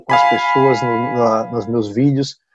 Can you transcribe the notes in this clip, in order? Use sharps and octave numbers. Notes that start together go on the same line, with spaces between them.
F5 G#5 B5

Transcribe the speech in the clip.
com as pessoas no, na, nos meus vídeos,